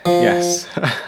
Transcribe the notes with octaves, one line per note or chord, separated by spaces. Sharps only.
F3